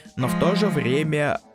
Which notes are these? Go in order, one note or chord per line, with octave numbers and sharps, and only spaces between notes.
F3 G#3